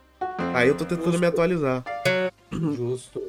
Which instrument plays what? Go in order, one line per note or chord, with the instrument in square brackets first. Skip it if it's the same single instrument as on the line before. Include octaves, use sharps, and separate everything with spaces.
[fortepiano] F#4
F2 C4
D5 F5
[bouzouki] F#3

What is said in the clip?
Aí eu tô tentando Justo. me atualizar. Justo.